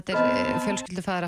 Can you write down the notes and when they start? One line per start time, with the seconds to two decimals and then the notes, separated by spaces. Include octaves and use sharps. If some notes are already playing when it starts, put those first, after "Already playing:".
0.12 B3 C4 A4 D#5 A5 B5 F6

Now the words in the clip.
þetta er fjölskyldufæðar